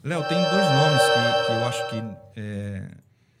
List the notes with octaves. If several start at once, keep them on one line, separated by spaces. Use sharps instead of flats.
A#4 C#5 D5 G5 E6 G6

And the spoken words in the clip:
Léo, tem dois nomes que, que eu acho que. É,